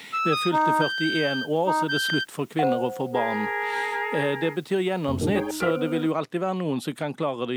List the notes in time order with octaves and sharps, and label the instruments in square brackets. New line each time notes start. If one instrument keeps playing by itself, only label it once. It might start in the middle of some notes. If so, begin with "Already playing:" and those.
[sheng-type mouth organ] E6
D#6
D#4
G6
D#4
G6
[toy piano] C5 F#5
[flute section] G#4 A#4 A5
[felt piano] F#1
[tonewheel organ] A#2 D#3 [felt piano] G#3 D4 G4
[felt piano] D#4 [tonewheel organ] G#4 C#5 G5
[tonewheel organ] F4 A#4 E5 [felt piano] C5 F6 D7
[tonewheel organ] B3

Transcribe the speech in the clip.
ved fylte 41 år så er det slutt for kvinner å få barn. Eh, det betyr gjennomsnitt, så det vil jo alltid være noen som kan klare det